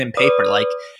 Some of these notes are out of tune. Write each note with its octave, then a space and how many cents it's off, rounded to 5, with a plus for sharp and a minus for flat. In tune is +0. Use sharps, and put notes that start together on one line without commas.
B4 +0 D5 -25 D#6 -15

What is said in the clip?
and paper. Like